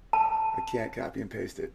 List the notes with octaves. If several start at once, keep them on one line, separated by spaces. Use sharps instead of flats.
A5